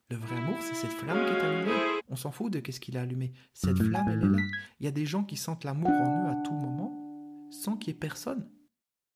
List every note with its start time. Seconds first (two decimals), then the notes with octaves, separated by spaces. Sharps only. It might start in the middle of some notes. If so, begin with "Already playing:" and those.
0.25 E4
1.08 G#3 C#4 F#4 F5
1.66 E4 G#4 A4 C5
3.64 F#2
3.80 A2
3.95 G#5
4.07 A2
4.23 G2
4.38 B6
4.53 G#6
5.85 D4 F#5